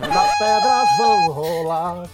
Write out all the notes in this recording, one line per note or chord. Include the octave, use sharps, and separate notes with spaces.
G#5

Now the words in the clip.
As pedras vão rolar.